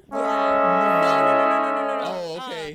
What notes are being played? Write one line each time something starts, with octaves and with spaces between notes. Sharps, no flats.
G#3 C#4 A4 C#5 D#5 E5